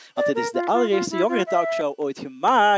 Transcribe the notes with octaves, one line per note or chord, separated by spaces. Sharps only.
D5
A#4
F4
F4
F4
E4
F4
E5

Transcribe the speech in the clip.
Want dit is de allereerste jongere talkshow ooit gemaakt,